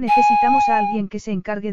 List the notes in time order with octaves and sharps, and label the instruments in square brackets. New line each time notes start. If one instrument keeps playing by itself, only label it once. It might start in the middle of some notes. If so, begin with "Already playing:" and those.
[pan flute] G#5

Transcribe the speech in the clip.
necesitamos a alguien que se encargue